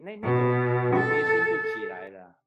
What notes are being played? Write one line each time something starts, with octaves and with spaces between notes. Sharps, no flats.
B2
A4